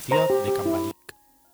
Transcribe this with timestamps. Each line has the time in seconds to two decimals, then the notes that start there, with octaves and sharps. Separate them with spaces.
0.11 C5 A#5
0.30 G4
0.48 G4
0.66 E4